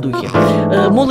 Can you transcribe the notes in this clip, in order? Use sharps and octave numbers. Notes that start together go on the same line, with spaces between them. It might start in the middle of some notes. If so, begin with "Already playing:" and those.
Already playing: B2 A#3
F4
G#2 E3 A3 D4 F4
F#4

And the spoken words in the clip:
духе. Э, мол,